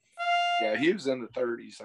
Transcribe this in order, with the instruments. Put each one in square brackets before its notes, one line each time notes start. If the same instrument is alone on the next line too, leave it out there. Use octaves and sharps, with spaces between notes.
[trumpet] F5